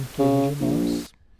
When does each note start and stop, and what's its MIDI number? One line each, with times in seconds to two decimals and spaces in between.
0.19 0.47 49
0.60 0.97 34